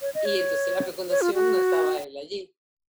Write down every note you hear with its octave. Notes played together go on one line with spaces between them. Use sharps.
C#5
D#5
C#5
C#5
F4
F#4